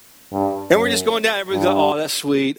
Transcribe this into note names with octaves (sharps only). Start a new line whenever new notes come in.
G2
F#2
G2